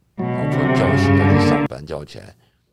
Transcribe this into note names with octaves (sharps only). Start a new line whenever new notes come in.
B2 F#3
D3
C3
F#3
G2 C#3
G2
D3
A#3